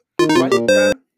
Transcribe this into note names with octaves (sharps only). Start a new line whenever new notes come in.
D#3 F4
D#4
C3 F4
A#2 G4
G2 C5